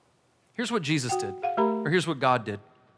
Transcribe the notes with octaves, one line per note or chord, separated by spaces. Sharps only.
F#4 F#5 G5
G#4 F5 F#5
A3 G4 A#4 A#5 B5